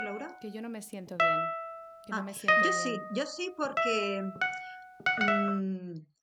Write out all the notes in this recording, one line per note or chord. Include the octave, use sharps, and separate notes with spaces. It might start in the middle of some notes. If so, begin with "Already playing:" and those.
Already playing: F#5
E5
D#5
E5
F#5
F#5
F#5
E5